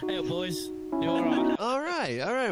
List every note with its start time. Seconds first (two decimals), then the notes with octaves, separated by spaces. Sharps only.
0.02 D#4 F#4
0.92 C#4 E4
1.07 C#4 E4
1.22 B3 D#4
1.37 D#4 F#4